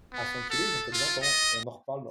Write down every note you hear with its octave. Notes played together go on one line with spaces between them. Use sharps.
B3
A4
F4
D#5